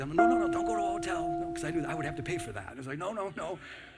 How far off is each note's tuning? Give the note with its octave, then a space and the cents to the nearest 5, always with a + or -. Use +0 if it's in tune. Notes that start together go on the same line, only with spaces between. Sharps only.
E4 +35 F5 +0